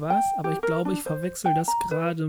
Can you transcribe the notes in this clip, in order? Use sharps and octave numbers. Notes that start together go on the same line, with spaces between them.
G5
G4
A#4
D4
C5
G5
A#5
B4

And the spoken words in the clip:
was, aber ich glaube, ich verwechsel das gerade